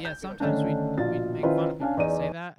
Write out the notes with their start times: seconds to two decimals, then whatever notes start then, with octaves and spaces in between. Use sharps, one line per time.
0.05 G6
0.40 D3 D#3 A3 C#4 D4
0.98 A#1 B2 F4 A6
1.43 D#3 C#4 E4 F4 B4 C5
1.80 C#4 D4 F5 G#5
1.97 E2 D#4 G#4 D5 D#7